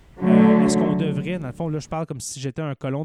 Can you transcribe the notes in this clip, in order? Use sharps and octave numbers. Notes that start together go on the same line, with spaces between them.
D3 F#3 A3